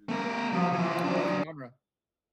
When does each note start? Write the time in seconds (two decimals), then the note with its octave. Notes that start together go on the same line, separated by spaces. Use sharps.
0.09 A3 A#4
0.52 F3 F#3
0.73 E3 F3
1.04 F#3 D4